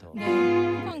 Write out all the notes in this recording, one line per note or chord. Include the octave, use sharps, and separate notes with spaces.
G#2 B3 F4 G#4